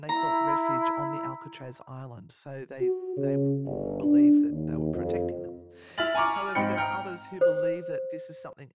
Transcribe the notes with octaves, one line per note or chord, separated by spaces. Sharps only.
E4 A#5
F#4
C#3
G1
D4
D#2
F2
E4 E5 F6 A6 F#7
G#5 A#5 C#6 D6 F6
G#2 C4 D#4 G5 B5 C#7
G5 A#5 F6
C5